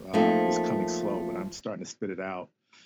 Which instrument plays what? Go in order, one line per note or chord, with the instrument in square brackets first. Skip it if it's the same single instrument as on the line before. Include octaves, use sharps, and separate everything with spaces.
[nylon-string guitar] F3 A3 A#3 C4 D#4